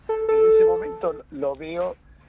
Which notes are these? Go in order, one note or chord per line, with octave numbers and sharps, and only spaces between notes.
A4
A4